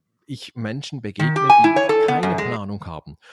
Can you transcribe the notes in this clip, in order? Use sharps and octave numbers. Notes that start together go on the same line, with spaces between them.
D#3
G4
G#5
E4
C#5
A4
B3
F#2
G#3